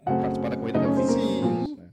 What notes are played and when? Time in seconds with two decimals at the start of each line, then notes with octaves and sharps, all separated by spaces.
0.06 F#2 C#3 A3 C4 F#4 F#5
0.74 F#2 C#3 A3 D#4 D#5
0.85 C#4 C#5
0.97 C4 C5
1.08 A#3 A#4
1.42 A#2 F3 A#3